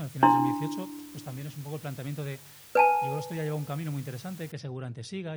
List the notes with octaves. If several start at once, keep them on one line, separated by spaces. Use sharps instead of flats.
D4 E4 A#5 C6
B4 G#5 A5